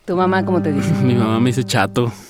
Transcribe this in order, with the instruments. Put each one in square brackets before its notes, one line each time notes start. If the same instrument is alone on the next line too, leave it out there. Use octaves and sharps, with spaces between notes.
[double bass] G#2 G3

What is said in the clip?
¿Tu mamá cómo te dice? Mi mamá me dice chato.